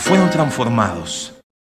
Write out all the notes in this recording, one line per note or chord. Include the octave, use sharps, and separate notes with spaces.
C4 D#4 F#5